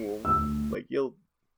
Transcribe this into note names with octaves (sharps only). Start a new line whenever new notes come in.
D2 E6